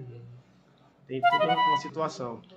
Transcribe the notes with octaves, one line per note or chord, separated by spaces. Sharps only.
F5
B5
D#5
F#5
B5